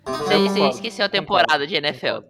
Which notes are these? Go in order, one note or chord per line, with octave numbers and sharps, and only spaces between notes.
C3
D#4
D3
F#3
G3